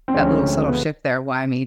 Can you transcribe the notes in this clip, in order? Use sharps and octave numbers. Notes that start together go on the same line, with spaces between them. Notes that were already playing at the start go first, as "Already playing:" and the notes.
C4
D2 D3 F3 G#3 C#4
B3